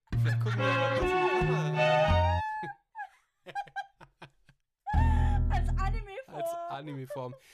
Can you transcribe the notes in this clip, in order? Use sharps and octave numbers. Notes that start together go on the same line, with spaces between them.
A#2
C#4 C5
D4 F#4 A5
D#3
D#5 F#5 A5
F2 F3 A#5
D#1 B2